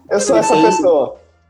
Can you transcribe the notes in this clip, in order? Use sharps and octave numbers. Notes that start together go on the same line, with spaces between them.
C5
G#4
E5
A5